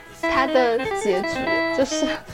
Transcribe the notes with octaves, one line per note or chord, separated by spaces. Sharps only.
E4
D#4
E4
C4
A4
G4
A4
G4
E4
C4
E4
D#4